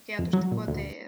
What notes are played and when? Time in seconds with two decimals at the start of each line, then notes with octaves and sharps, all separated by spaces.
0.19 F2
0.33 F#3
0.52 A#2
0.68 D2